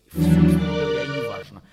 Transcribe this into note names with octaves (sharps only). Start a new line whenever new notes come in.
D#2 E3 F#3 D4
A#4 D5 D6 F#6